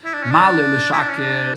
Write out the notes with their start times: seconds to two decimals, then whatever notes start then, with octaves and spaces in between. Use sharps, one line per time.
0.05 E4
0.14 D4
0.23 C#4
0.31 D4
0.93 E4
1.01 D4
1.10 C#4
1.19 D4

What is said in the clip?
Mali l'shaker.